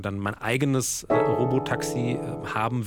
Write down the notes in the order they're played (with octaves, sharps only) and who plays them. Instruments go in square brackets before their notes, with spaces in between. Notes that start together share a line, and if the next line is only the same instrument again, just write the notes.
[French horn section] D3 E3 [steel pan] D#4 C#5 E5 [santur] G#4 A4